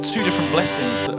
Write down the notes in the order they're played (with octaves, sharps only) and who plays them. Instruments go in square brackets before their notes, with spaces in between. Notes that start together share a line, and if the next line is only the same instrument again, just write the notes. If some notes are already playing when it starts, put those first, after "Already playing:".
[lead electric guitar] B4 D5